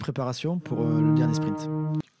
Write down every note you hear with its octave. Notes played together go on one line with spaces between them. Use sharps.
D#3